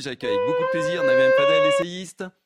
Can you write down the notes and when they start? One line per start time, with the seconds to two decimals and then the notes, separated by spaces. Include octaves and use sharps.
0.24 B4
0.62 C5
1.00 C5
1.37 C#5